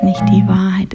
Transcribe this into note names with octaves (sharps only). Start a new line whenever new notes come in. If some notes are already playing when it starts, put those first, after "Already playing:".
Already playing: C#5 F5
A#2 F3 G#3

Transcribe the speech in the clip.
nicht die Wahrheit